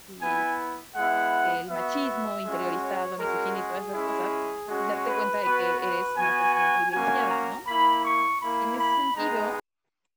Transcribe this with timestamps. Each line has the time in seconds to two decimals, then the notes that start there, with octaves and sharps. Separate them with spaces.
0.20 B3 E4 G#5
0.95 G#3 B3 E4 F#5
1.69 B3 F#4 E5
2.44 G#3 C#4 F#4
2.82 C#5
3.19 G#3 C#4 F#4 A#4
3.57 G#4
3.93 G#3 C#4 E4
4.68 G#3 C#4 F#4
5.06 B4
5.43 B3 F#4 B4
5.80 B4
6.17 B3 F#4 G#5
6.54 G#5
6.91 A#3 C#4 F#4 G#5
7.29 A#5
7.66 A#3 E4 B5
8.04 C#6
8.40 A#3 E4 B5
8.79 B5
9.15 G#3 B3 D#4 A#5